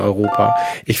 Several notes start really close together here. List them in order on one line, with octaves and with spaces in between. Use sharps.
F5 A5 D6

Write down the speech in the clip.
Europa. Ich